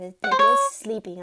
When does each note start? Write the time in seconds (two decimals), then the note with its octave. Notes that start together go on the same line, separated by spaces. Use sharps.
0.24 F#5
0.31 C5
0.39 C#5